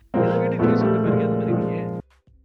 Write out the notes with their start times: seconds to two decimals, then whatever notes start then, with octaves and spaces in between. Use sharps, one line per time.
0.14 A#2 F3 G#3 A#3 C4
0.59 A#2 F3 G#3 A3 B3
0.81 G3 A3
1.04 A#2 F3 G#3
1.48 A#2 F3 G#3